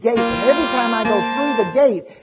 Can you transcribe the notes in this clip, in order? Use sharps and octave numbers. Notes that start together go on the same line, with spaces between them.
G3 A#3 F4
A#3 C5 A5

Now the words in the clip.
gate, and every time I go through the gate,